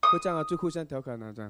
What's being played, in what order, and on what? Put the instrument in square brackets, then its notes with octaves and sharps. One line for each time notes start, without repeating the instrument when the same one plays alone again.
[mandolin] D#6